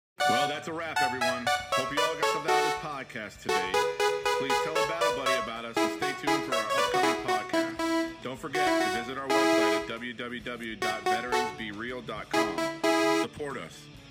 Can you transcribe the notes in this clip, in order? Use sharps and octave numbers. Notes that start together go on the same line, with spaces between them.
D5 F#5
F#5 A5
E5 G#5
D5 F#5
C#5 E5
B4 D5
A4 C#5
F#4 A4
F#4 A4
G#4 B4
G#4 B4
G#4 B4
G#4 B4
A4 C#5
B4 D5
C#5 E5
E4 G#4
F#4
E4 G#4
C#5 E5
C#5
B4 D5
F#4
E4 G#4
F#4
E4
E4
F#4
E4
F#4
E4 G#4
F#4
F#4
F#4 A4
E4 G#4
E4
E4 G#4